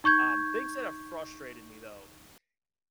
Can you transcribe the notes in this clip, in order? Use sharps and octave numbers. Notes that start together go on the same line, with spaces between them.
D#4 C#6 G6 G#6